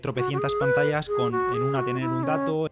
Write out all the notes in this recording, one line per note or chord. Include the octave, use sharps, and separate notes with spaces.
F#4
F#4
G#4
B4
G#4
F#4
G#4
F#4
E4
C#4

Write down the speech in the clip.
tropecientas pantallas con en una tener un dato,